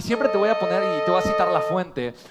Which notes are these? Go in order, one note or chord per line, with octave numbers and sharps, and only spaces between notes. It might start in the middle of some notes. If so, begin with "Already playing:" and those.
A4 D#5